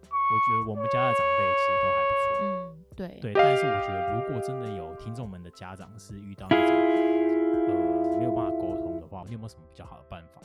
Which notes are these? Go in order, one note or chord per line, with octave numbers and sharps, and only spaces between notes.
C#6
C#5
G4 D#5 F5
E4 F4 G#4